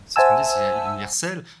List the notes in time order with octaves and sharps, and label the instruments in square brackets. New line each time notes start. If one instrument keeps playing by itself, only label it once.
[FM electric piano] C5 E5 F#5 G#5 A5 E6